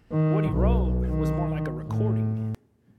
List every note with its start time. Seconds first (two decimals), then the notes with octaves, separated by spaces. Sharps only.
0.11 D#3
0.53 B1
1.10 D#3
1.86 A2